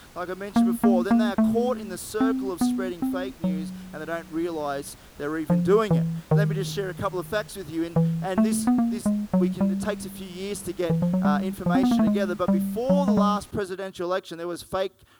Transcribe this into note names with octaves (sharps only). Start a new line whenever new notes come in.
A#3
A#3
A#3
A3
C4
B3
C4
F#3
F3
E3
D#3
E3
A3
B3
A#3
G#3
F#3
G3
E3
F3
F#3
G3
F3
C4
B3
A#3
A3
G#3
G3
F#3
G#3
G3